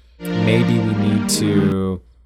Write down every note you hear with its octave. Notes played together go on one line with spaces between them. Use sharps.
F3 D4 A#4
G3 A#3
D#3 G#3